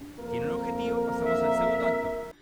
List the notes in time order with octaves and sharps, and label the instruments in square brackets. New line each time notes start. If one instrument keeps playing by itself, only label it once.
[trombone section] F2 A#3 A#4
[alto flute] E5